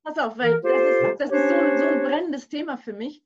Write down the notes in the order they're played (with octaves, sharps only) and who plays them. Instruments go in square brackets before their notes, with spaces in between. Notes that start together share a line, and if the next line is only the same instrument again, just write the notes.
[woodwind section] E3 A#4
F4 G4 A4 C5
C#4 D4 G4 C5 C#5